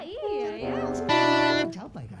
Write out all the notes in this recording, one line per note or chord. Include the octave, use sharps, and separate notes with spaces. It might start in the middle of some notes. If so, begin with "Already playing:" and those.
G#4
E2 C3
B2 D4 E4 A5 B5